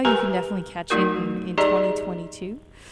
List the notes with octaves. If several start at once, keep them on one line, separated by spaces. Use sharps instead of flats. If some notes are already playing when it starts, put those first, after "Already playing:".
G3 G4 A#4 B4 G#5 A#5
F#3 A3 D#4 F#4 A#4
D#4 G4 G#4 D5 D#5 A#5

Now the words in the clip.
you can definitely catch it in in 2022.